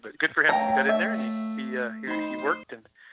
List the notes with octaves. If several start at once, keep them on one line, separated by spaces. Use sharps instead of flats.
A3 C#5 F5 G5 A#5
E5
D#4 C5 B5